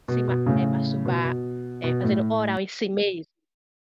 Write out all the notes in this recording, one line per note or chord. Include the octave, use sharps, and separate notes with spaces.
B2
B2
A2 C#3
B2
B2
B2
A2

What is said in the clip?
se é, masturbar, é, fazendo oral em si mesmo.